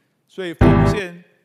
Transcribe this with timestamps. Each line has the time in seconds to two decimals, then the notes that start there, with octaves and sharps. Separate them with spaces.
0.61 G#1 E2 B2 E3 G3